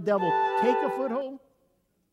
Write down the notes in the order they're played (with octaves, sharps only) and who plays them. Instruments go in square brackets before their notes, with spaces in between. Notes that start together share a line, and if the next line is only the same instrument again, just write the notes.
[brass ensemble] G4 A4 B4 [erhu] A5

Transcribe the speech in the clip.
devil take a foothold.